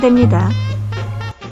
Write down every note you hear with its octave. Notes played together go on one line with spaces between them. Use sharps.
G#2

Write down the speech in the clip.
됩니다.